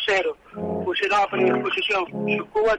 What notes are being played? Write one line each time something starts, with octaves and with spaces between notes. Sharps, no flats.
F#2 F3 G#3
C#3 G#3 B3 F#4
C#3 F3 G#3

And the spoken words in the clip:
cero pusieron a predisposición sus cubas